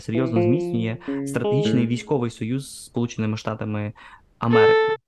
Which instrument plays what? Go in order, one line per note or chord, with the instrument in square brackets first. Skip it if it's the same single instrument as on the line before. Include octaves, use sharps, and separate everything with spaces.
[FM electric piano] E3
F3
C#3
G#3
A2
[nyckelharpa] A4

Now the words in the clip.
серйозно зміцнює стратегічний військовий союз з Сполученими Штатами Америки.